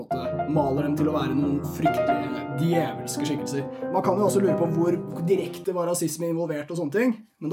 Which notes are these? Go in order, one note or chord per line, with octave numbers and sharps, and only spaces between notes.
F2 F5
D#5
F2
F5
F2
D#3
F2
D#3
F2
F2
B2 F5
D#5
D4 F5
D4
B3
B2 G5
B2
D4
B3
C4
C4
B2
B2
G3 D#5
G3
G3
C4
F3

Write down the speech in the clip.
måte maler dem til å være noen fryktelige, djevelske skikkelser. Man kan jo også lure på hvor direkte var rasisme involvert, og sånne ting, men